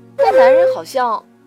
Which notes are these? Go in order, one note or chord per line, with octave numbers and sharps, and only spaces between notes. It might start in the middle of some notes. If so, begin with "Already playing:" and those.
C#5
G5
C5